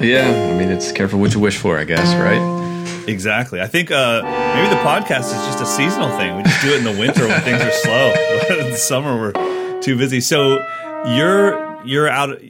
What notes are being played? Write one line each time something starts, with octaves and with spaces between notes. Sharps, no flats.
G#3 F4
F3
D2 B2 A#3 B3 G4 A5
G#3 D4 F4 G4
A#4 D#5
F#4
E5
D#4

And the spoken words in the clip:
Yeah, I mean, it's careful what you wish for, I guess, right? Exactly. I think uh, maybe the podcast is just a seasonal thing. We just do it in the winter when things are slow. In the summer, we're too busy. So you're you're out.